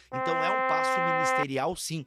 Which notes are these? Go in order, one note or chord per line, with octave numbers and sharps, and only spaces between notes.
C4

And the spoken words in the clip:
Então é um passo ministerial, sim.